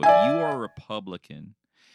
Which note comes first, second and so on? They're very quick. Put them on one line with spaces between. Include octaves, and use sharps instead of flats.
G#5 E5 D5